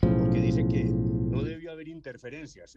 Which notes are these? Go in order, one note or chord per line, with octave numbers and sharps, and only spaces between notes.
B1 A2 C#3 F3